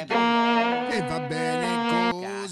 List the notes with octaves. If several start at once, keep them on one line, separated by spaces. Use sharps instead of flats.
A#3
B3
B3
A#3